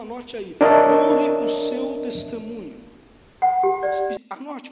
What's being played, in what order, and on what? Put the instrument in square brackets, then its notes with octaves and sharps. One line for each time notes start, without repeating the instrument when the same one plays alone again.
[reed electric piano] D4 A#4 C#5 D#5 E5 A5
[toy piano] F#5
G4
D5